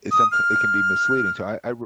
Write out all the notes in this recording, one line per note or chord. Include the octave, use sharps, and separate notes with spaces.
D#6
F6